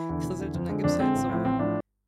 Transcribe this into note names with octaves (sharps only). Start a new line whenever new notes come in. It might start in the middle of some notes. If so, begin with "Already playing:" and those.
Already playing: E3 E4
E2 D3
E1
E2 D3
F2
D3 G#3
F2 D4
D3 G#3 C4
A1
A2 F3
A1 C4
A2 F3 D4